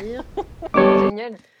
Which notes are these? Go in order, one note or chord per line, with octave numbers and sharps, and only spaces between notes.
G2 G3 B3 A4 C#5 D#5 D6